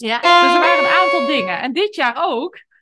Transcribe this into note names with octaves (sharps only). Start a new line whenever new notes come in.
F4
C#5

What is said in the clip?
Ja. Dus er waren een aantal dingen. En dit jaar ook.